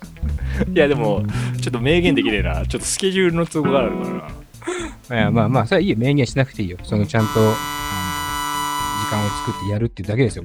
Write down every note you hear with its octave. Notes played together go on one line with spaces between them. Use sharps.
D2
C2
F#3
D3
G#2
B2
F1
C#4
B1
F#3 G#3 B3 E4
D3 D#3 F#3 A#3
D3 B5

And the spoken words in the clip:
いやでも、ちょっと明言できねえな。ちょっとスケジュールの都合があるからな。いやまあまあ、それはいいよ。明言しなくていいよ。そのちゃんと、あの、時間を作ってやるっていうだけですよ。